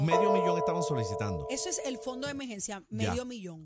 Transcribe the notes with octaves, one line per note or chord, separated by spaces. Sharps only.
A4 A#4 D5 E5 F5 B5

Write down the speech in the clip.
Medio millón estaban solicitando. Eso es el fondo de emergencia, Ya, medio millón.